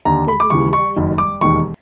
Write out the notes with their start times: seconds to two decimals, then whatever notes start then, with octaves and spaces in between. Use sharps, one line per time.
0.05 D#2 D3 A#5
0.28 B5
0.40 D6
0.50 D#2 C#3 E3 C#6
0.73 C#6
0.96 F#1 F#2 D#3
1.18 D6
1.41 E1 D#2 D#3 C#6